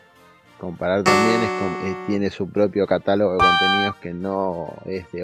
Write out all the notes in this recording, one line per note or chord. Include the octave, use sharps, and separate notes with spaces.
F#3 D4
G5 D6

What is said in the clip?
comparar también es como, eh, tiene su propio catálogo de contenidos que no es de